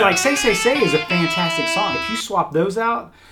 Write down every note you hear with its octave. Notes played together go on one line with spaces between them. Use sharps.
F#4
G4
G#4
A4
F#4
F4
E4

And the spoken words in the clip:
like Say Say Say is a fantastic song. If you swap those out,